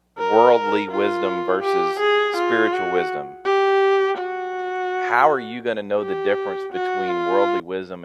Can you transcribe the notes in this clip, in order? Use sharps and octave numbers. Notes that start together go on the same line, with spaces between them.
A#4
F4
G4
G#4
F4
F#4
G4
F#4
G4
F#4
F4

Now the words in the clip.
worldly wisdom versus spiritual wisdom. How are you going to know the difference between worldly wisdom